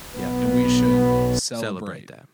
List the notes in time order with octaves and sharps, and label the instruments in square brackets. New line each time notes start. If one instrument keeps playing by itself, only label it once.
[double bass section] B1 B2 B3